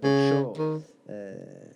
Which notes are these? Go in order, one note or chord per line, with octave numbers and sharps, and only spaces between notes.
C#3
D#3